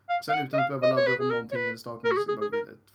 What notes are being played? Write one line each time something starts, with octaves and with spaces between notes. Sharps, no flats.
F5
F5
F#5
D#5
F5
D#5
C#5
B4
G#4
A#4
C#5
B4
A#4
F#4
G#4
G#4
G#4
A#4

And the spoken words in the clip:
och sen utan att behöva ladda om någonting eller starta någonting så bara vidare till